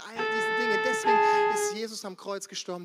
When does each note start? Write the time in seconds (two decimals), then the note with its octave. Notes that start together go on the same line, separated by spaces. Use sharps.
0.17 A4
1.06 G#4 A5